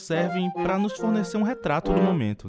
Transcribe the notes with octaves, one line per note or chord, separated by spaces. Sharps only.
G2 G3 D#5
F5
G5
F3 G#5
A#5
G#5
C5
F3 A#4
G2 G3 G#4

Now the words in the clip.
servem para nos fornecer um retrato do momento,